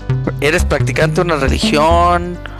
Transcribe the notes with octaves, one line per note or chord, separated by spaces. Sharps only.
C3
C#2
B2
D#3
D2
A3
D#2